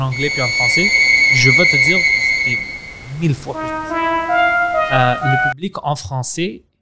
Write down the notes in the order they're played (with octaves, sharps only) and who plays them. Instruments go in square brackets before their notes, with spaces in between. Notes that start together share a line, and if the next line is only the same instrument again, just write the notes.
[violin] C7 C#7
[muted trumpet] D#4
E4
F5
D#5
F#5